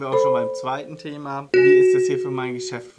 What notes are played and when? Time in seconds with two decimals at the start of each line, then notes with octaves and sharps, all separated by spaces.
0.12 A4 C5 B5
1.54 F#4 G#5 F#6